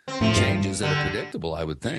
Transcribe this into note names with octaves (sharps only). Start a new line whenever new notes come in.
C4
A2 F3 A3
G2
D3 G3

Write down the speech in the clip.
changes that are predictable, I would think.